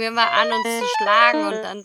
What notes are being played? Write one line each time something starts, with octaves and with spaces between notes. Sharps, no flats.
F5
D#5
B5
A#3
B4
A5
D#5
D#5
D#4
A3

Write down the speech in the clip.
wir mal an, uns zu schlagen und dann